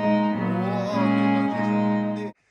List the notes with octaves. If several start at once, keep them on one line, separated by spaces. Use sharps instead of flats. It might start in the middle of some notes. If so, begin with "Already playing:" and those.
Already playing: A#2 G#3 D#4
A#2 F#3 B3
A#2 G#3 C#4 G#4
A#2 G#3 D#4